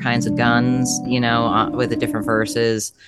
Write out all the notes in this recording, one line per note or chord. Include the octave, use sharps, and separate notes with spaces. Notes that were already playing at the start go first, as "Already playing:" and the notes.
Already playing: C3 F3 G#3
D4
B3
C4
C4
D#4
D4
F4
D#4
D#4
D4
C4